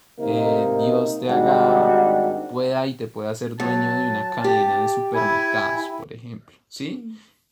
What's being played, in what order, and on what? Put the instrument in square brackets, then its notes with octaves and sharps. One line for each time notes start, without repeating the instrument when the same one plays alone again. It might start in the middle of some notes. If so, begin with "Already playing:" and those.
[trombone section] C3 A#3 D#4
G#1 G#2 G3 D4 F#4
[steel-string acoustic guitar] F#3 [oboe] A5
[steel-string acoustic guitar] G4
[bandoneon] E4 [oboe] G#5